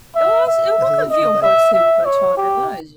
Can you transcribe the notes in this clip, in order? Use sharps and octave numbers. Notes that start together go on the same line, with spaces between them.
E5
E5
D#5
E5
E5
C#5
G4